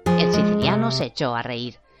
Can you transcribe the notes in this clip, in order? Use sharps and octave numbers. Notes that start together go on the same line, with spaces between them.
F3 G#4
G#3
C3